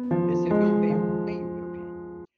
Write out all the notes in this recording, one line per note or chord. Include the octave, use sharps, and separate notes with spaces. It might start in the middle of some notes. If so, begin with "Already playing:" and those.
Already playing: B3
F3
G#3
F3